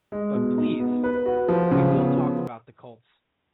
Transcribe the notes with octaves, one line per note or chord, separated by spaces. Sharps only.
G#3
B2
D#4
B3
B4
F#4
F3
C#3
B3
F3